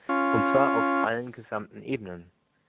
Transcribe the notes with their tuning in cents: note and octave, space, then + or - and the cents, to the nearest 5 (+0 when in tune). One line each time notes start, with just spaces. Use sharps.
C#4 +0 F4 -5